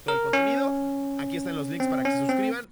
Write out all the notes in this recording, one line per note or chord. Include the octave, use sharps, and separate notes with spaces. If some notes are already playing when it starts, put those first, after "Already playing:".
A#4
C#4
C4
C#4
C4